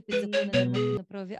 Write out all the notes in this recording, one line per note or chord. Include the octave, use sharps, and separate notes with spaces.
G#3 B4
C#5
B2 B3 C#5
G#4